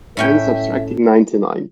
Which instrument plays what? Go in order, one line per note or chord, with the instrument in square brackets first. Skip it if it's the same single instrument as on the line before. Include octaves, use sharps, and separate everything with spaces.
[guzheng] A2 C#4 G5 [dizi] E5